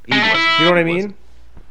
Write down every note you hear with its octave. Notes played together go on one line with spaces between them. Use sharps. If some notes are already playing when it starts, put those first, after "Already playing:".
G#3
A3
E4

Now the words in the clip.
He wasn't. You know what I mean? wasn't.